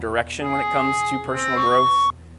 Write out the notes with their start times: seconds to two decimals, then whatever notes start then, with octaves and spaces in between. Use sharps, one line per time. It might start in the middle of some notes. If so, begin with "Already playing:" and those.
0.42 G#4
1.34 C4
1.56 C#6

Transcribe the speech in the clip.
direction when it comes to personal growth.